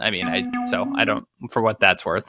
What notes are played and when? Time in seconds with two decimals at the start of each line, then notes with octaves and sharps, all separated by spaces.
0.22 B3
0.53 B3
0.86 C#4